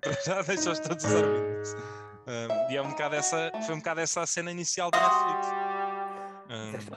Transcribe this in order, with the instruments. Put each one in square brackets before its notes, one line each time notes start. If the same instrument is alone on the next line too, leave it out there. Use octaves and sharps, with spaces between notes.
[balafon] C#5
[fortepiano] D#4
[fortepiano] G#2 [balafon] G#4 D5
[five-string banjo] E5
D#4
F#4
A3
[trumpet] G3 [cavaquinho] F#4 C6 D#6 [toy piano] E5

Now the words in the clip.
Para já deixa-os todos usar o Windows. e é um bocado essa, foi um bocado essa a cena inicial da Netflix. Um...